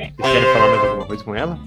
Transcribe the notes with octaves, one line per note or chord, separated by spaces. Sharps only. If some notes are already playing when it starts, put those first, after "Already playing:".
C3 C5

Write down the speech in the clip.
Vocês querem falar mais alguma coisa com ela?